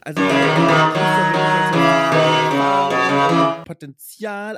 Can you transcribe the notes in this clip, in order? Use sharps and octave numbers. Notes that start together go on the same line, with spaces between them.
F#2
C#3
B2 D#3
C#3 E3
B2 D#3
D#3 F#3
D#3 F#3
C#3 E3
B2 D#3
C#3
B2
C#3
C#3 E3